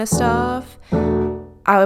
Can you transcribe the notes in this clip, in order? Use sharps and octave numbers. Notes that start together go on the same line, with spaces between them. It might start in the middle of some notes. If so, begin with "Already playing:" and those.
E1 E2 B2 A3 D4
E1 E2 B2 A3 D4